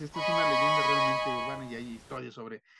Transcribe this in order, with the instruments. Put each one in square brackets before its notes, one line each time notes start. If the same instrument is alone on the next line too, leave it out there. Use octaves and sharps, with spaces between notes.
[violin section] D#5 G#5 B5 C#6